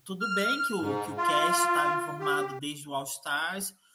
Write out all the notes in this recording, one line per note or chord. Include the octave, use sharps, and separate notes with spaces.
F6
G#2
F4
G4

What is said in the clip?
Tudo bem que o, que o cast estava informado desde o All Stars,